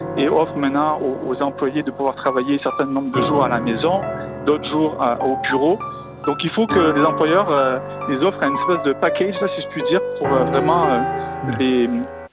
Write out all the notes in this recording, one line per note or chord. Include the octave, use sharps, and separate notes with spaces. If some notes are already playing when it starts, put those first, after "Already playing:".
Already playing: G1 F#2 C#3 E3
E5
C#6
D6
E1 D2 C#3 E3 C#6
E5
G5
A5
D6
E6
G1 G2 D3 A3 D6
E6
D6
C#6
D6
E6
D6
C#6
B5
C#6
E5
D5
C#5
B4
E2 C#3 E3 G4
F#4
G4
G4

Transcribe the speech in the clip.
et offrent maintenant aux, employés de pouvoir travailler un certain nombre de jours à la maison, d'autres jours au bureau. Donc il faut que les employeurs les offrent un espèce de package, là, si je puis dire, pour vraiment les